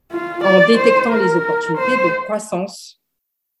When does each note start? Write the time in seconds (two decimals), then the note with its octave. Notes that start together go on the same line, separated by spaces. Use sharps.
0.12 F4
0.45 D5
0.78 C5
1.12 A#4
1.78 C5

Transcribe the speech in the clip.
en détectant les opportunités de croissance.